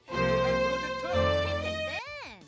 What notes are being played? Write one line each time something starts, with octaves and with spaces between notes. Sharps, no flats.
C2 C3 F3 A#3 C5
F2 D#3 A3 D5
D#5